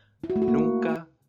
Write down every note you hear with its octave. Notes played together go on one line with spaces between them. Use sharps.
E4
F#4
A3
F#4
A#3